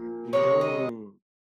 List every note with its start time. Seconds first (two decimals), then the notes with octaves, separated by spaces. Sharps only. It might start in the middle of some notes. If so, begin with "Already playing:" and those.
Already playing: A#2 F3 A#3
0.33 C3 D#3 G#3 C#5
0.61 D#5